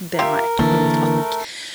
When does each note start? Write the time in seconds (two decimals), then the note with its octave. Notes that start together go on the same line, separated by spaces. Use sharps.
0.19 F4 G4 A#4 E5
0.59 D3 E3 A3 A#3